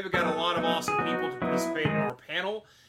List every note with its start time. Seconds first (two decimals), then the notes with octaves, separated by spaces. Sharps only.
0.14 F#3 B3 D#4 A4
0.57 F#3 B3 D#4
0.88 G#4
0.99 F#3 B3 D#4 F#4
1.42 F#3 B3 D#4 E4
1.85 D#3 G#3 D#4 G#4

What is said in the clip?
We got a lot of awesome people to participate in our panel